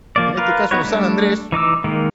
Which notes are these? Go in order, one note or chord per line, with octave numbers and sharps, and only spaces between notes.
F3 A#3 D5
F4 A#4 B4 F5
B3 D#4 F#4 B4 C#5
G3 A3 D4
E3 D#4 D6 E6
D#3 G#3 A#3